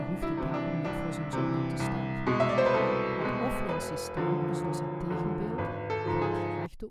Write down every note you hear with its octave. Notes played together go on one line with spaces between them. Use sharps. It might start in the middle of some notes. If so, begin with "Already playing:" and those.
Already playing: C2 D4
E4
C3 E3
D4
C2 D4
C3 E3
C2
B2 G#3
E5
D5
C5
B4
C2 A4
B2 G#3
E1 B4
E2 D3 F3
E1
E2 D3 F3
G#1 B4
A4
G#2 F3
G#4